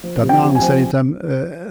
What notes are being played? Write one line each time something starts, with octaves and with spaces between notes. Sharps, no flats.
F3
C3
G5
C3
G#5
F3